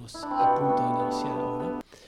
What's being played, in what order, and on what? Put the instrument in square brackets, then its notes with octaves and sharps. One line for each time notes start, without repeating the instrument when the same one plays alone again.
[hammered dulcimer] E4
D4
C4
B2 G3 B3
A3 B3
B3
B3
B3